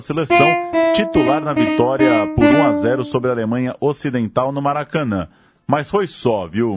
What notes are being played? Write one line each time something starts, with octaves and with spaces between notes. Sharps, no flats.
F4
E4
D#4
D#4
D#4
D4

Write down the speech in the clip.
seleção, titular na vitória por 1 a 0 sobre a Alemanha Ocidental no Maracanã. Mas foi só, viu?